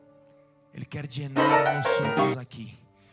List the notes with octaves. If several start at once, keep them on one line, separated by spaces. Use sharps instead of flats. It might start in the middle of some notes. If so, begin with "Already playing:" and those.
C#4 D#4 A4 C5 D#5 B5
A4 A#4 D5 D#5 A5 A#5
E5 F#5 G5 F#6
A#4 C5 C#5
A2 A#4
D#3 G3 F5 C#6